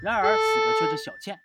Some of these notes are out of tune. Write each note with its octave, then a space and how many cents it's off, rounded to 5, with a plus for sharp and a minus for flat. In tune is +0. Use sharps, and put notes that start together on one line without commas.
A4 +0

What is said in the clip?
然而死的却是小倩。